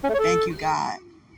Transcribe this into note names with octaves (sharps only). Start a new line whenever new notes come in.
C#4
A3
C#5
A4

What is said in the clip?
Thank you, God.